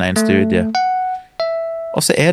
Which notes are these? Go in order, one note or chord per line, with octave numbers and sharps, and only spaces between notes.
A3
F#5
E5